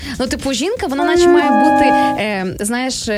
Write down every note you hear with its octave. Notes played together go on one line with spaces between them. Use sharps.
F4
C4 D#4 D5 G#5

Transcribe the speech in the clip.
Ну, типу, жінка, вона наче має бути, е, знаєш,